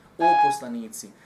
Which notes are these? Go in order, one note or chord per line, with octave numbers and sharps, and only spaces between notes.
G#5